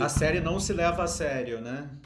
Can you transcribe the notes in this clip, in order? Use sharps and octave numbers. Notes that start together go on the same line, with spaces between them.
F#1 C#2